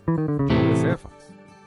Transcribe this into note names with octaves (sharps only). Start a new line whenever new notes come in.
E3
D#3
D3
C#3
A2 C3 E3 A3